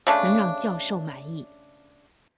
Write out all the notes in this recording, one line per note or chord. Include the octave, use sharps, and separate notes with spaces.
C#3 A3 D4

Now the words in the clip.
能让教授满意。